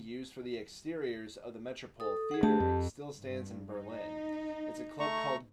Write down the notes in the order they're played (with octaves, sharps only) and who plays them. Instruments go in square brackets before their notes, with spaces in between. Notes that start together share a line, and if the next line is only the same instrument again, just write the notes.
[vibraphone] A4 D#6
G#4 F#5
[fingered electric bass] A3 D4 [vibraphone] G4 A5
[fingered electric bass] F2
[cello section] G2
D#4
[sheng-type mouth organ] A3 A#5 C#6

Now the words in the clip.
used for the exteriors of the Metropol Theater still stands in Berlin. It's a club called